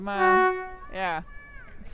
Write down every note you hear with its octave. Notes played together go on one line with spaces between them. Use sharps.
F#4